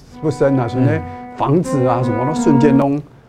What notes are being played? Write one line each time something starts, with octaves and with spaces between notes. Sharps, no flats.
B3
C4
B3
A#3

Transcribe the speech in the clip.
不生啊，所以房子啊什么都瞬间弄